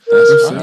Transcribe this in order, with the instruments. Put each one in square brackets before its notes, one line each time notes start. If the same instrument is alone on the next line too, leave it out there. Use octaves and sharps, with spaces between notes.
[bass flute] A#4